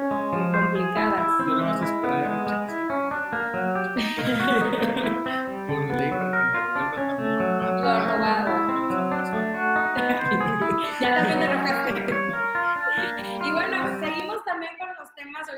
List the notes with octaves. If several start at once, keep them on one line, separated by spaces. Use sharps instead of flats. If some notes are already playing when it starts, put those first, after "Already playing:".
Already playing: C#4
G#3
F3
C5
G#4
E4
E4
C4
G#3
E4
B3
G#3
G#3
E4
C#4
D4
A#3
F#3
G4
D#4
A#3
F#4
D#4
A#3
E4
C4
G3
D3
B3
F#3
A#4
F4
D4
C#4
A3
F#3
F#3
C#4
A#3
G#3
E4
C4
F#3
D4
A3
F#4
D#4
B3
C5
G#4
E4
D4
B3
F#3
C#4
A#3
G3
C#5
A#4
F4
D4
A#3
G3
F4
C4
G3
D#4